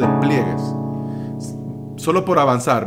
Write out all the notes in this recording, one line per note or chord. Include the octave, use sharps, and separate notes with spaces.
A2 C#3 F#3 D4 D#4